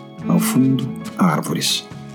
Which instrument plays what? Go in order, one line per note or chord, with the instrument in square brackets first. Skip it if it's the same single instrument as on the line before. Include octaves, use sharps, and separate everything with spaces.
[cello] A3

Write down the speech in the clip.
Ao fundo, árvores.